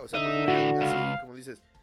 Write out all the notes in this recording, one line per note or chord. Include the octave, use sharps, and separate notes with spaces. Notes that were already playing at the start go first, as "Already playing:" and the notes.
D3 D#4 E5
A2 E3 F#4
C#2 F5